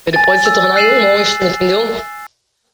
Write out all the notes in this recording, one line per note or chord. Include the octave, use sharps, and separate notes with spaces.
G#5 A6
E6
F#6 C7 D#7 E7 F#7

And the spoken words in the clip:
Ele pode se tornar aí um monstro, entendeu?